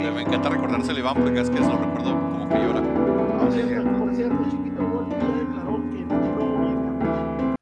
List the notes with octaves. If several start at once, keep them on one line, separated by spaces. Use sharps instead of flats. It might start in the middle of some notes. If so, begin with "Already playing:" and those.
Already playing: G2 E3 D4
G2 E3 C4
D4
C4
E2 B2
E2 B2 B3
C4
F#2 E3 D4
F#2 E3
D2 C3 E3 E4
F#4
E4
D4
D2 C3 E3 B3
G3
A3
A3
C2 B2 B3
C2 B2
F#2 D3
F#2 D3
D4
E2 D3 C4
E2 D3
D2 C3 E3 D4
C4
C4
D2 C3 E3
D2 C3 E3
C4